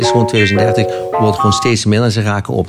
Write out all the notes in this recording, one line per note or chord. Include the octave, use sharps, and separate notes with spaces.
F#4 D5 G#5 A#5
G6 A#6 C7 D7 E7 G7
F#4 A#4 C5 C#5 F#5
A4 D#5 F5 A5 C6
G5 C#6 D#6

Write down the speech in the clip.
Is gewoon 2030 wordt gewoon steeds minder en ze raken op.